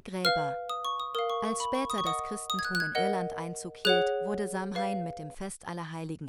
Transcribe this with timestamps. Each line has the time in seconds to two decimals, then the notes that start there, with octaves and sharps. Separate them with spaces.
0.25 B4 F5 F6
0.70 D#6
0.85 C#6
1.00 D#6
1.15 A#4 F5 D#6
1.30 C#6
1.45 C#6
1.60 B5
1.75 C#6
1.90 D#6
1.98 C#6
2.05 A#4 D#5 F#5 D#6
2.50 D#6
2.59 G#6
2.65 F#6
2.75 F#6
2.80 G#6
2.95 A#4 D#5 F#5
3.85 G#4 C#5 F#5 F#6
4.75 B4 F5